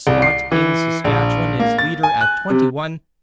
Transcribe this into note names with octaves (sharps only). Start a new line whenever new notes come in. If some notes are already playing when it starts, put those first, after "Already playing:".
C2
C7
E3
A#1
A#3
A6
G#5
F#6
C3